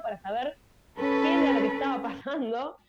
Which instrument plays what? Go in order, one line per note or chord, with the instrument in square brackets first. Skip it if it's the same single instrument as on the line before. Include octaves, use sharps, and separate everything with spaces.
[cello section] C#4 A4 B4